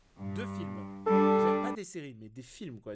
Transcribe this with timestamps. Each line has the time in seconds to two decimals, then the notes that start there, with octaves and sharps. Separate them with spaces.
0.18 G2
1.06 G3 D4 A4